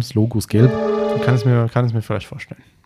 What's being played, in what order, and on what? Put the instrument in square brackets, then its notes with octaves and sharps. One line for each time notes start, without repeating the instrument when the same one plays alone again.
[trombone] A3 [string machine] G#4 D5